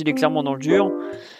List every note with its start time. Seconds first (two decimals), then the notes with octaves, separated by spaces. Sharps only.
0.10 C4
0.69 D4 F4 G4 B4 D5 D#5